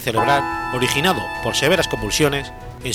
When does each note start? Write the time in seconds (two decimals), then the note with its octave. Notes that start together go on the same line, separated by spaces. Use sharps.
0.17 B3 E4 G#5 A5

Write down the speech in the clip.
cerebral originado por severas convulsiones en